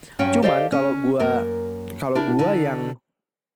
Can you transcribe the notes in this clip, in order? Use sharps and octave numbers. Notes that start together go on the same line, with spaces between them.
G2 F#3 C#4 C#5 F#5 G5
G4 A4 C5 D5 D#5 F5
C#4
F#2 A#3 A#4
D4 E4 G4 A#4
D3 D#4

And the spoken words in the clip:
Cuman kalau gua kalau gua yang